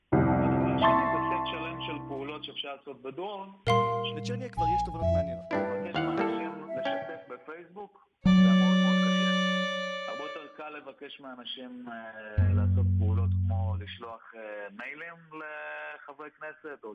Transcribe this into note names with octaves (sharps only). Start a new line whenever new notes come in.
G1 C2 F2 G3
C2 E5 A5 C6 C#6 A6
A#2 G3 A#4 F5 C6
A#1 G#5
F2 E5
G2 D4 E4 B4
D#2 E4 F5 F#5
G3 A#3 A4
E5
C#4 G5
F#3 C#5 D5
F#2 A#3